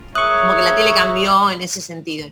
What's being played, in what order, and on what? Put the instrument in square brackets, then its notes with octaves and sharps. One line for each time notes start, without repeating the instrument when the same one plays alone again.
[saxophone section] G#3 A#4 E5 [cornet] C#5 [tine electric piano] C#6 F#6 [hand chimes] D#6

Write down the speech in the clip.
Como que la tele cambió en ese sentido.